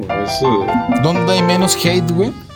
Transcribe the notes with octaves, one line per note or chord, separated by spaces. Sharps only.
E3 D5 F5
E5 G5
A2 A5 C6
G5
F5 A5
E3
D5 F5
A#2 A#4 D5
A4 C5
F3
G4
A#2